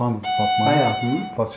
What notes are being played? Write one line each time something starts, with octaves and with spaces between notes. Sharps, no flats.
F#5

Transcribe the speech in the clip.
Wahnsinns war es mal. Ah ja, hm. Was